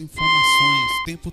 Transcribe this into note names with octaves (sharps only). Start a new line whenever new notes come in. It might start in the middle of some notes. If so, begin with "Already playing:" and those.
C6